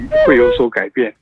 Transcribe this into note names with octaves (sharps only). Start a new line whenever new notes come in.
D#5
C5
B4